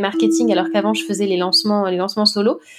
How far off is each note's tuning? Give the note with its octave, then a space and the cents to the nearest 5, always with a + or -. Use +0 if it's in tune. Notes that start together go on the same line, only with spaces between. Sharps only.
E4 -10